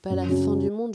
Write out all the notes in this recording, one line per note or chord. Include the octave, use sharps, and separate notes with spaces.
F#2
C#3 F#3 C#4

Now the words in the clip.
pas la fin du monde.